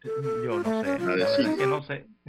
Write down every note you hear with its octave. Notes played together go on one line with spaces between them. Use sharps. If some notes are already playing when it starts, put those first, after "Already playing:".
A4
A4
F4
A3
C#4
F4
C#5
D#4
G4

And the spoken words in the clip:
Yo no sé, la verdad es que no sé,